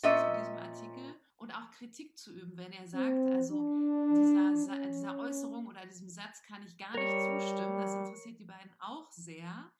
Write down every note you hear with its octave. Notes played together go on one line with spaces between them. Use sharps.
A#2 C4 C#4 D#5 E5
C4
D4
C#4
G3 A#4 C#5